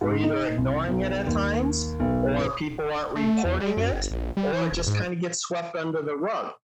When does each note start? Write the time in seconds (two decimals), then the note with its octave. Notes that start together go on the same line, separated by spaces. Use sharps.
0.01 G#2
0.23 D#4
0.58 C2
0.87 B1
1.27 D#2
2.00 B1
2.37 A1
3.15 A3
3.45 E2
3.60 G3
3.77 F#2
3.93 G1
4.11 A#1
4.37 G3
4.53 E3
4.72 E1
4.87 G#2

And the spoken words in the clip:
We're either ignoring it at times or people aren't reporting it or it just kind of gets swept under the rug.